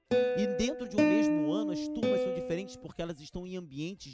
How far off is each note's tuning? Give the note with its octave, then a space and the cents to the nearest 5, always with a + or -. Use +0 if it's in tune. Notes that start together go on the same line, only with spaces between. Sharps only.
B3 +10
D4 +45
B3 +40